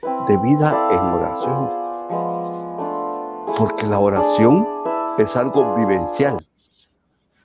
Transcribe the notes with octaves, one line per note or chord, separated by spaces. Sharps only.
C4 E4 B4
E4 A4 D5 F5
B3 F4 G#4 C5
F3 G#3 B3
A3 D4 F4
A3 E4 G#4
D4 G#4 D5
E4 B4 E5
D4 F4 G#4
B3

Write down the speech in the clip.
de vida en oración. Porque la oración es algo vivencial.